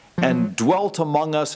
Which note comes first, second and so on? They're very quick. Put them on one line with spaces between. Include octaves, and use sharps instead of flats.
F3 A3 F#3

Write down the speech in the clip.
and dwelt among us.